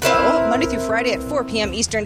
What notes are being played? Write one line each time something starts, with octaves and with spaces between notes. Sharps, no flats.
C4 E4 A#4 B4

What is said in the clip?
though, Monday through Friday at 4 p.m. Eastern,